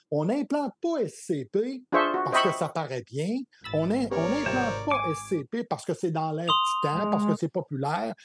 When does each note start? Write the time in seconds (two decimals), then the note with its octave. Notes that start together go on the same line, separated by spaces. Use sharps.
1.92 D4 F4 G#4 C5 E5 C#6
2.14 F#4
2.32 C5 D#5 E5 G5 B5 C#6
3.64 G#1 B5 E6 A6
4.11 B3 C#4 G4 A#4 C#5 D5
4.46 C3 F3 G3 C5
4.91 G#5 C#6 D6
6.48 C6 D#6 F7
6.95 G#3